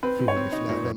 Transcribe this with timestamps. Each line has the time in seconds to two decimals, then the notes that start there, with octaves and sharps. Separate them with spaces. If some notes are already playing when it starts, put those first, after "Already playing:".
0.03 C4 B4
0.19 C4
0.28 C#5
0.36 C4
0.52 D#4
0.69 A#2